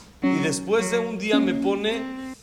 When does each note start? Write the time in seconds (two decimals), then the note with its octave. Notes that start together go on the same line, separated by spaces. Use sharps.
0.23 F#3 C#4
0.78 F#3
1.33 A#3 C#4
1.88 C4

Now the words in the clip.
y después de un día me pone,